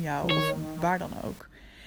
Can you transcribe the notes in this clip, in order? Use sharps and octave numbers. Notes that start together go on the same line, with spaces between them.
F3
D#3 C#5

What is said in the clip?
jou of waar dan ook.